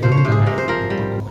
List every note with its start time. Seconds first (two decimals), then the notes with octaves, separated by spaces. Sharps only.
0.02 F3 C5
0.12 C#5
0.17 C5
0.25 C3
0.32 G#4
0.46 C3 A#4
0.58 C5
0.68 F3 A#4
0.90 G3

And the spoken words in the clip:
preguntan a él después cómo